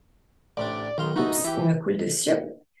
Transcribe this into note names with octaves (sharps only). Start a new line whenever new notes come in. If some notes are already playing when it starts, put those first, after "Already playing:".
A1 C3 D4 D5
B1 D#3 F5 C6
E3 D#4 F#4 A4
E3 G4 E5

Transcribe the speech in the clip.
Oups, il me coule dessus.